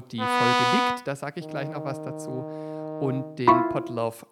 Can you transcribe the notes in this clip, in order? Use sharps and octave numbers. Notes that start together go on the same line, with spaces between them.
B3
D#3
E4 F4 B5 C#6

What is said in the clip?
die Folge liegt. Da sage ich gleich noch was dazu. Und den Podlove